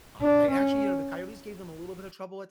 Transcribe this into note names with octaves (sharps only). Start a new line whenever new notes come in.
D4
C#4